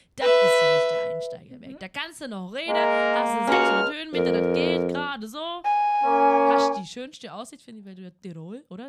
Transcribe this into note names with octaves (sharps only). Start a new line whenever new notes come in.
B4 E5
G#3 A#3 A#4
C#2 C#4 F#4 F6
F2 A#4
G#5
A#3 C#4